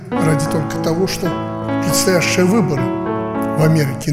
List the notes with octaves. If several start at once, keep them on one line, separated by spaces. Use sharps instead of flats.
B3
A2 C#4
A2
E3
E3
E4
A2
A2
C#4
A2 C#4
A2
F#3
F#3 E4
A2 A3
A2 C#4
A2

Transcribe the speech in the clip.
ради только того, что предстоящие выборы в Америке.